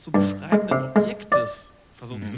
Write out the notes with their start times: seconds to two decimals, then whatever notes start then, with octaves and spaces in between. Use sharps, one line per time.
0.15 G2
0.52 G#3
0.72 C3
0.96 G#3
1.32 D5